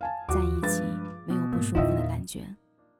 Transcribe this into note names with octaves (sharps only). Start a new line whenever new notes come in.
F5 G#5 A5
D#2 F4 F#4 D6
G2 F3 G#3 B4 A6
B2
G#2 A#3
E2 A#2 D#3 B3 E4 F4 D#5 E5